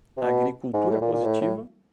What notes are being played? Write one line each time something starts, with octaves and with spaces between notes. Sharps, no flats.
C3
B2
G#2
A2
A#2
A#2
A2
A2